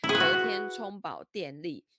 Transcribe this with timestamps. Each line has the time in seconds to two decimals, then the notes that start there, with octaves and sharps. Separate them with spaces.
0.04 E4
0.09 G#4
0.15 B4
0.20 F#4